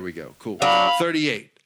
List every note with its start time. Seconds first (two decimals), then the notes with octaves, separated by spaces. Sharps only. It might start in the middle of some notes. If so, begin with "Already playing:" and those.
0.62 F#3 D4 F5 B5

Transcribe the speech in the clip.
we go. Cool. 38.